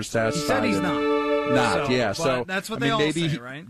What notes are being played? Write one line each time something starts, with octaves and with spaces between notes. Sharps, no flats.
D4 A4 D5